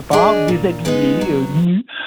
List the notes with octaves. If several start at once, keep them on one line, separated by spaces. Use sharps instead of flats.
D4 G#4 D#5
A#2
G#3 B3 D#4
F#3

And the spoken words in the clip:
part déshabillé, euh, nu,